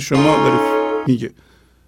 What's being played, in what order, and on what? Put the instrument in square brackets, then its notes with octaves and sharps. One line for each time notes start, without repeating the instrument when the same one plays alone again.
[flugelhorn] C#4 [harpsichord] D#4 F4 [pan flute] A4